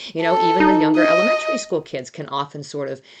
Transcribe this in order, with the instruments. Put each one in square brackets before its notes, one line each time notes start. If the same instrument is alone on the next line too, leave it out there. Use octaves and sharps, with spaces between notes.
[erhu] A4
[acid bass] D#4
[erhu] D#5